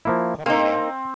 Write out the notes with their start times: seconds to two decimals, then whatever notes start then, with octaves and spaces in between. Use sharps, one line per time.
0.05 F3 A#3 E4
0.46 A#3 C4 D#4 F5